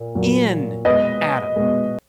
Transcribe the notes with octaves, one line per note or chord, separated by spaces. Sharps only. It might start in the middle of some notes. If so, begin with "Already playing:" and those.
Already playing: A#2
A#2 F#3
B2 G#3 B4 D#5
B2 G#3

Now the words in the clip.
in Adam.